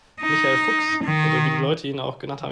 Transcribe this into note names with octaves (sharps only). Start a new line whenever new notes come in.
D#4
D#3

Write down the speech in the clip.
Michael Fuchs Oder wie die Leute ihn auch genannt haben.